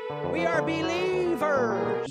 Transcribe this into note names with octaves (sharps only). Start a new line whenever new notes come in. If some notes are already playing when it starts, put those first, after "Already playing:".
Already playing: A4 B4
D3
F2
F3 A4 B4
D3
F#2
F#3 A4 B4
D#3
D#2
B3
G3
A#2
G3 G#4 A#4
B2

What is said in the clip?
We are believers.